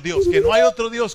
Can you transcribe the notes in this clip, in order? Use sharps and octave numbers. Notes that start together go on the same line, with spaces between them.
G4
F4
G4
A#4
E5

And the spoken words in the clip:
Dios, que no hay otro Dios